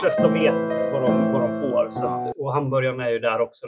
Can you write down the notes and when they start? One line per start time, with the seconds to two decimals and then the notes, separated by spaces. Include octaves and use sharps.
0.08 D#5
0.18 A2 E3 C5
0.40 C5
0.47 B4
0.70 D#5
0.78 C5
1.06 A2 E3 C5
1.96 B2